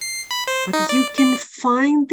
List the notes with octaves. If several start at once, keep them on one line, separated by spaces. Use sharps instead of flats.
C7
B5
C5
D#4
D5
D5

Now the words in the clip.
but you can find